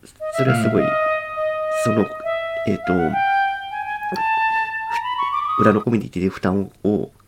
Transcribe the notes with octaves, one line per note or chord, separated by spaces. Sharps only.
D#5
E5
F5
E5
D#5
D#5
E5
F5
F#5
G5
G#5
G#5
G#5
A5
A#5
B5
C#6
D6
D6
D#6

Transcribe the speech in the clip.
それはすごい、そのえっ、とふ裏のコミュニティで負担をを